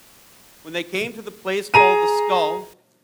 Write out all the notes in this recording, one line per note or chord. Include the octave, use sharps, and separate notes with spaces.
G#4 A#5 D#7